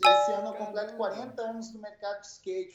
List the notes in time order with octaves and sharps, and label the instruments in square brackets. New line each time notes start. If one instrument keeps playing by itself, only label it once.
[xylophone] D5 G#5 E6